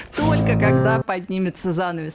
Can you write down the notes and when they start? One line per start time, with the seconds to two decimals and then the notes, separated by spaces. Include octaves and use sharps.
0.20 A1
0.61 C3